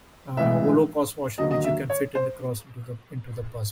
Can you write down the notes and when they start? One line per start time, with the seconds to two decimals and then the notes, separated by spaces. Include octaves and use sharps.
0.37 B1 A2 E3 G#3 E5
1.38 D#2 D3 F#3 D#5
1.51 D#5
1.64 E5
1.90 C#5
2.15 C5